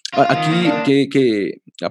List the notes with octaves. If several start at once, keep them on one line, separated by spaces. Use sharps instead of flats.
F4
D#3
A#3
D4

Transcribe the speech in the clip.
aquí, que, que